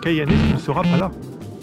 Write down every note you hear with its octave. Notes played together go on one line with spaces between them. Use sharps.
E1 E2 D3 A3
F3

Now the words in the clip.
Kayane ne sera pas là.